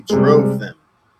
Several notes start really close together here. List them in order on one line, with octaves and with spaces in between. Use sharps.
G#3 C3 G3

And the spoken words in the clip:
drove them.